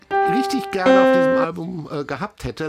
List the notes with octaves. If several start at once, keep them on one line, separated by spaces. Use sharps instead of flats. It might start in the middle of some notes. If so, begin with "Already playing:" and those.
G4
C4